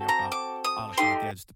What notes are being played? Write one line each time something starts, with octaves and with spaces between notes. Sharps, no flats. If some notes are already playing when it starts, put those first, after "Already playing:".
Already playing: C4 F#4 A4
A#5
D6
D#6
A3 D#4 G4 C6